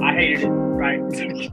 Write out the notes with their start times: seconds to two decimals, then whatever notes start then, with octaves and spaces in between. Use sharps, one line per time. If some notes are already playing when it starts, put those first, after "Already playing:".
Already playing: D#3 G3 C4
0.42 D#3 G3 C4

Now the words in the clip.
I hated it, right?